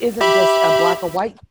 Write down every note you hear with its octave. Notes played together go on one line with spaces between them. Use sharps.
G4 E5 B5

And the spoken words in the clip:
isn't just a black or white